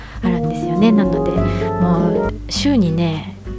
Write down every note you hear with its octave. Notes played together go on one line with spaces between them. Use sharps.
A#3
D#3
F4
F#3
C#4
G#4
F3
E5
A4
F#3
G#3
A#4